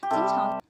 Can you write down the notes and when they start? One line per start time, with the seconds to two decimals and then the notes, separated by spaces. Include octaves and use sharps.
0.03 G4
0.10 C3 G3 A4